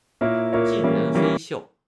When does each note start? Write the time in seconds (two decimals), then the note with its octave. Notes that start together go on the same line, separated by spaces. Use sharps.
0.21 A#2 A#3 E4 A#4 C#5
0.53 A#2 A#3 E4 A#4 C#5
0.84 E3 G3 A#3 C#4
1.15 E3 G3 A#3 C#4